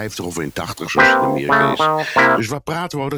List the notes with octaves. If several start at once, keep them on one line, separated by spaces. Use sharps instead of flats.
A#3 C4 G4 B4 E5
C#3 A3
D#3
C3 A#3 E4